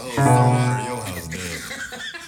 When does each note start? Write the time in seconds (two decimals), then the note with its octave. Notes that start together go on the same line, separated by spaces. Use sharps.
0.17 C#3
0.25 B2